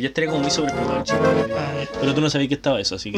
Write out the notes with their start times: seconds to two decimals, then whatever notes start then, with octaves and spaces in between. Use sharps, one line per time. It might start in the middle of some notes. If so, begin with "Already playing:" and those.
0.27 D#2 C#3 F3 F5
0.68 D#2 C#3 F3
1.09 F2 D#3 A3 C#5
1.23 C5
1.36 C#5
1.49 F2 D#3 A3 C#5
1.90 F2 D#3 A3